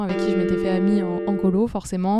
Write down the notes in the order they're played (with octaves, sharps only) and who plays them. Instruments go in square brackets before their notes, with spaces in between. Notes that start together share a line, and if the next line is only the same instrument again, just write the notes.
[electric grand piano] G3 [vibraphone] E4 F4 A4